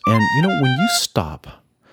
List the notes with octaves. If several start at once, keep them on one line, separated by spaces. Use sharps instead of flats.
D6
C6
A#5
G5
F5
G5
F5